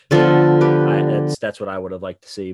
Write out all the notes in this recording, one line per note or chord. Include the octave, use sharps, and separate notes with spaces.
D3 F3 B3 F4 A4
G4 B4